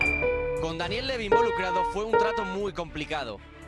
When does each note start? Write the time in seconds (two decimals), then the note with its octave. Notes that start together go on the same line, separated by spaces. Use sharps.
0.01 D7
0.22 B4
1.32 A#4
2.13 A#4